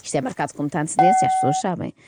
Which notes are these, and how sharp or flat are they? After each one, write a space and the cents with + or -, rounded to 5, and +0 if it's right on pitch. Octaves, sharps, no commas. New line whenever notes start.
F#5 +30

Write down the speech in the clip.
Isto é marcado como está antecedência, as pessoas sabem.